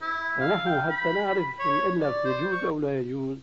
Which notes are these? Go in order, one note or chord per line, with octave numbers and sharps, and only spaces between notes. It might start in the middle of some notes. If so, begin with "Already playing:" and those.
E4
F5
G5
B5
C#5
D5
C5
C#6